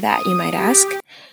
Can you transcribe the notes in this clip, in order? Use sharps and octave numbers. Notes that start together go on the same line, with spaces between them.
D#6
G4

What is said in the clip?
that, you might ask?